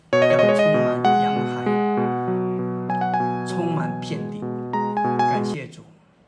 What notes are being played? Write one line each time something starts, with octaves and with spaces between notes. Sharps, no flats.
B2 C#5
D#5
C#5
D#5
G#3
C#5
D#5
B2
G#3 F#5
B2
G#3
B2
F#3
B2
F#3 G#5
F#5
G#5
B2
F#3
B2
G#3
B2
G#3 A#5
G#5
B2
G#5
G#3